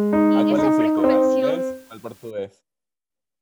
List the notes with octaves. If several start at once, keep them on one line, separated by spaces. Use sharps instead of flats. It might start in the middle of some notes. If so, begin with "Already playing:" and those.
Already playing: G#3
D#4
D#4
C4